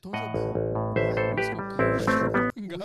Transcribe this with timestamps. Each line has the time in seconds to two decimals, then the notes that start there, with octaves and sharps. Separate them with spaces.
0.13 A2 D#5 F#5
0.34 A1
0.55 A1
0.75 A2
0.96 A1 C5 E5
1.17 A2 A4 C5
1.38 A1 G4 B4
1.59 G3
1.79 A1 C4 E4
2.00 A1
2.07 A3 C4
2.21 A1
2.34 G3 B3